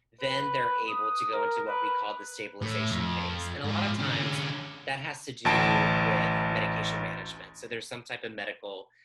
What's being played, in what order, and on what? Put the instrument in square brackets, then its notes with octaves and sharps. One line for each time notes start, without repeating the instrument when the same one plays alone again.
[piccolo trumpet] B4
D#6
A#4
B4
[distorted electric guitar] A2
F2
G#2 F4
D3 C#4
[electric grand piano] A1 D2 A5 D7